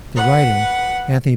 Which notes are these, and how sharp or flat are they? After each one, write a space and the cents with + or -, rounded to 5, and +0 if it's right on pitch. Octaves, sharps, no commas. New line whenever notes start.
B4 +0 F#5 +0